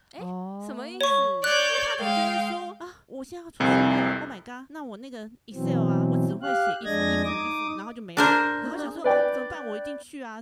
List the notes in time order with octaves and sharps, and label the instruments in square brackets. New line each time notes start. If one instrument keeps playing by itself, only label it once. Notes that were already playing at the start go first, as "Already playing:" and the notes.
[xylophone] C#5 C#6
[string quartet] C#5 D5 G6 [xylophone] F#6
[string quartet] G#3 F5 G5
[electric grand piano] C2 F2 C3
[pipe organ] B2 E3 F#3 C4
G4 F5 F#6
F2 G#3 D4 D#5 G#6 A#6
D#4 D6 D#6
[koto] D4 A#4 C5
[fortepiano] B4 D5 G5